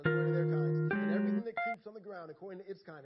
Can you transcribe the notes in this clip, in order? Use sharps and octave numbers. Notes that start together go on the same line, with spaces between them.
D#3 F4 A#4
F#3 G#3 G4
F5